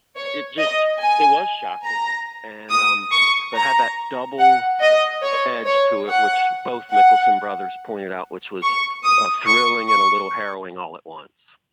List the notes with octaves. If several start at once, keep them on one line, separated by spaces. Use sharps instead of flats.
C#5
D#5
G#5
A#5
D#6
C#6
A#5
F#5
D#5
C#5
C#5
F#5
F#5
C#6
D#6
C#6
C#6